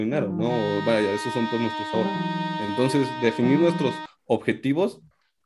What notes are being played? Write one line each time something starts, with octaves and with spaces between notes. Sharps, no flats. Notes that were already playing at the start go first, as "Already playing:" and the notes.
G3
F#3
F3
E3
D#3 D#4
F#3
G3
E3 F#3
E3 F#3 D#4